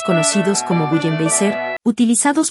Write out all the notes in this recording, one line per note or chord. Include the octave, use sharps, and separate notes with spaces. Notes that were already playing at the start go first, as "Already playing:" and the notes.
Already playing: E5
D4
A3
B2
B2 D5
D4
D5
A3
D5
B2 E5
B2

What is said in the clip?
conocidos como Bullenbeiser, utilizados